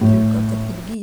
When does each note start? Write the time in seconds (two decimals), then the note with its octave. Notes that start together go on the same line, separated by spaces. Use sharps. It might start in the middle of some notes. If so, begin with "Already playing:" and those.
0.01 A2